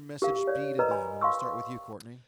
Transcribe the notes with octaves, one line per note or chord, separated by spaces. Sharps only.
G4 A#4 F5
C#5 D5
A#4 B4 D#5 A#5
G#5 B5
F5 C6 C#6 E6